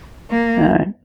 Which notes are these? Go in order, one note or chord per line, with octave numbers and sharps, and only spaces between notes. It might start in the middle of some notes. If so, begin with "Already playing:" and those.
A#3